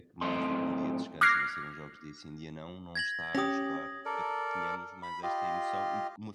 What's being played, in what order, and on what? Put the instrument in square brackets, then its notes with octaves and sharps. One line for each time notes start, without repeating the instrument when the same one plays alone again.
[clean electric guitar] F#2 A2 C4 A4 D#5 C6
[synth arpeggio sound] D6 F6 F#6 G#6 A#6 C7
[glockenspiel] G#6 A#6 F#7
[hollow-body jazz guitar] C#4 G4 [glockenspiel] D#6 A#6
[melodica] A4 A#4 D5
B5
F4 G4 D#5